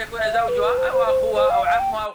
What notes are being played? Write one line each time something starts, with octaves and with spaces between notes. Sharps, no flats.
E5
F5
B4
C5
C5
C5
C5
F5
F5
G5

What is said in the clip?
يكون زوجها أو أخوها أو عمها أو